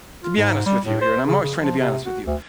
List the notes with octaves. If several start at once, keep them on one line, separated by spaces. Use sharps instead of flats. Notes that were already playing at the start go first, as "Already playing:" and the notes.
F4
G#2
G3
A2
C5
C#3
C#3
F3
C3
F#4
D2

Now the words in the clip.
to be honest with you here, and I'm always trying to be honest with you.